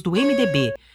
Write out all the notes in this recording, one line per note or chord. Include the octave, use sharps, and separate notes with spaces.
C#5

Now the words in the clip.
do MDB,